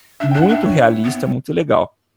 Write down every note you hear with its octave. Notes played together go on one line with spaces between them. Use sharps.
D4 E5
D4 G5
F#5
D4 E5
C#5
B3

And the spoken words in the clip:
Muito realista, muito legal.